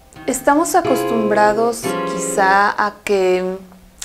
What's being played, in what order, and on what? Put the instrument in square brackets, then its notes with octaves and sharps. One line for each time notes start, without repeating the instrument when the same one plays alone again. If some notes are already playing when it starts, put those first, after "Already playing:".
[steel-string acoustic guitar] D#3
C3 E4 F4 G#4 C5
E3 F3 G3 C#4 G#4 C5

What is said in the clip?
estamos acostumbrados quizá a que